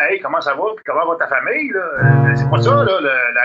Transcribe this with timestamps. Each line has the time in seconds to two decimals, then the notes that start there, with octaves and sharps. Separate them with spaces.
1.98 A#2 C#3
2.48 A#2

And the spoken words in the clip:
hey, comment ça va, puis comment va ta famille. Euh, c'est pas ça, la,